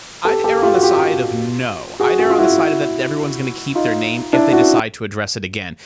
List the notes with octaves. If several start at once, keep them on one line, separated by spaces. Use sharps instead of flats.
G4 A4
G4 A4
F4 G4
F#4
F4 G4
F#4 G#4
F#4 G#4
F4
E4 F#4
D#4 F4
D4 E4
E4 F#4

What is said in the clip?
I'd err on the side of no. I'd err on the side of that everyone's going to keep their name if they decide to address it again.